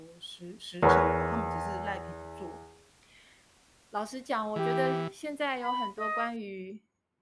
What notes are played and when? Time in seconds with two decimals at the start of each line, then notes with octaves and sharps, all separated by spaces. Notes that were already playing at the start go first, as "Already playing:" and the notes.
0.83 E2 A#4 B4 C#5
4.56 E3 G4
5.63 B5
5.99 D#5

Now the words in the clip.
时时程吧，他们只是赖皮不做。老实讲，我觉得现在有很多关于